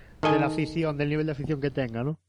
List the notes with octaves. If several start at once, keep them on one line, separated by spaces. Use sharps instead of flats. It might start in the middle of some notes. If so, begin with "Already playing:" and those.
D#3 A4 D#5 G#5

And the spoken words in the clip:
de la afición, del nivel de afición que tenga, ¿no?